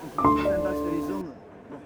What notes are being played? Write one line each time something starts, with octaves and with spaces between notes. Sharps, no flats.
D6
D2 C6
D5